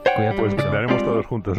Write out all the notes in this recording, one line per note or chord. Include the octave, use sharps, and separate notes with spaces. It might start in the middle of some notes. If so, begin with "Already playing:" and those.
C5 C#5 F#5 G5
G3
C#3 D5
G3 G#3 C4 F4 D5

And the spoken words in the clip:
Cuídate pues mucho. brindaremos todos juntos.